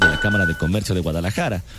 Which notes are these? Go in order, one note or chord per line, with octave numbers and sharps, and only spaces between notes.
F#6